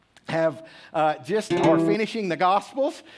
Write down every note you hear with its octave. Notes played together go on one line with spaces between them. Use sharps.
F3
G3
E3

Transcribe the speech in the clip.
have uh, just are finishing the gospels.